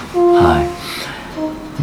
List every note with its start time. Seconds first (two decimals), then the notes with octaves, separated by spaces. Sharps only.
0.15 F4
1.37 D#4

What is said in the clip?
はい。